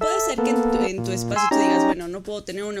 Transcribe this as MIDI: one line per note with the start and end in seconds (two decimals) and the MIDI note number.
0.01 0.31 69
0.01 0.31 76
0.38 0.87 58
0.38 0.87 59
0.38 0.87 69
0.98 1.34 46
1.36 1.49 80
1.36 1.49 84
1.36 1.49 88
1.51 1.92 61
1.51 1.92 63
1.51 1.92 67
1.51 1.92 82